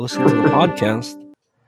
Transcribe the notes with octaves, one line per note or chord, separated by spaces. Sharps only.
G3 C4 D4